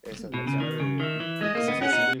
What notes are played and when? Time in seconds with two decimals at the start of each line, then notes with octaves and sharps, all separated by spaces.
0.34 B2
0.47 C#3
0.60 D#3
0.80 C#3
1.00 D#3 E5
1.20 E3
1.41 G#3 D#5
1.55 A#3
1.68 B3
1.81 C#4 F#5
1.93 D#4